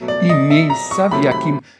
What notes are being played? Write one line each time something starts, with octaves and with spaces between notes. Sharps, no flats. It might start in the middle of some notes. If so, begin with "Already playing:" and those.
Already playing: B2 F#3 A3
D5
D#5
E5
A#5
C#6
C3 D#3 F#3 A3 B5
B5